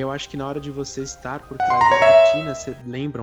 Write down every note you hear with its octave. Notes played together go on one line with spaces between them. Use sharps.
F#5
C6
A#5
C#5
E5